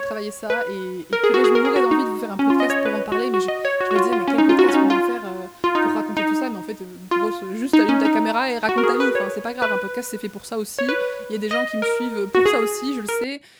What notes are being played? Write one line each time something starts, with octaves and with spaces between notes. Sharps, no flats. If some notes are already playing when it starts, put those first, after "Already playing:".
Already playing: C#5
B4
A#4
G#4
F#4
G#4
A#4
G#4
F#4
D#4
C#4
F4
D#5
C#5
B4
F#4
F#4
D#5
C#5
F#4
F#4
F4
F4
C#4
D#4
F4
F#4
C#4
D#4
F4
F4
D#4
D#4
F4
D#4
C#4
D#4
F#4
A#4
G#4
B4
C#5
B4
C#5
B4
D#5
A#4
F#4
G#4
A#4